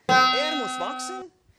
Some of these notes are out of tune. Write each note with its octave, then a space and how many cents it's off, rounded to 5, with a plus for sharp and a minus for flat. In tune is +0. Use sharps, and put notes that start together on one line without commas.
C4 -40